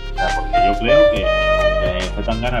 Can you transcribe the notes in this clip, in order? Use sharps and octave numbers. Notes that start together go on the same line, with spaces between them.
G5
F5
D5
D#5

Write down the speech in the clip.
O sea, porque yo creo que, aunque Zetangana